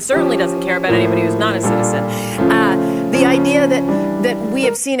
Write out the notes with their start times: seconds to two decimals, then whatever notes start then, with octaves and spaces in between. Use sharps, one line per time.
0.12 F3 C#4 G4
0.88 A2 F3 A#3
1.63 A#2 G3 D4 F4 A4
2.38 C#3 F3 A3 C#4 F4
3.13 C#3 F3 C#4
3.87 E3 G3 D4
4.63 A#4